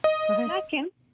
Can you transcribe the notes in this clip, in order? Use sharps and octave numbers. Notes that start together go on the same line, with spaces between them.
D#5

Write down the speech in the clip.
صحيح لكن